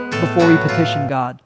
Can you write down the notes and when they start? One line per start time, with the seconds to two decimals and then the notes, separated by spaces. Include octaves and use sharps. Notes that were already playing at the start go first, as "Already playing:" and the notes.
Already playing: G#3 B3 B4
0.12 A2 A3 A4
0.39 F#3 B3 F#4
0.68 A2 F4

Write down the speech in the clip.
before we petition God.